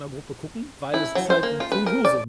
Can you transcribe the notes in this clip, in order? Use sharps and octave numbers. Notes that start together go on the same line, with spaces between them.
E4
F#3
C5
A#3
F4
B4
A#4
D5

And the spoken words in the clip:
der Gruppe gucken, weil es ist halt ein Kuriosum.